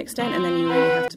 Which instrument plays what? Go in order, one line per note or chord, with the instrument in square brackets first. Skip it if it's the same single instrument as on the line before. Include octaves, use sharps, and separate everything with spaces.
[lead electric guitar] C4
[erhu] B4 [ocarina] F#5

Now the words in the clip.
extent, and then you really have to